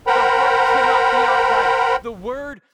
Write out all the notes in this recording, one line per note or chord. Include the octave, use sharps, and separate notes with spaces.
A#4 C5 F#5 G5 A#5 B5